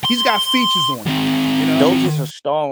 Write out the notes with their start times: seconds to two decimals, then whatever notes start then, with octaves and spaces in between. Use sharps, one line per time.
0.05 C6
1.07 D#3 C4